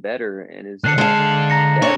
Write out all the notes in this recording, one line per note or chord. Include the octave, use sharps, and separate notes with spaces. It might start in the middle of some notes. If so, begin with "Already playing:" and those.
A2 D3 F#6 C7 C#7
D3 G#3 F5 A5
A#5 A#6 C#7
D4 C5 C#5